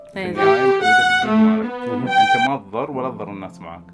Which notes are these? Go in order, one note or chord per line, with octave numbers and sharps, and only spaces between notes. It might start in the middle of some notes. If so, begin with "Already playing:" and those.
G4
F#5
A3
B3
G5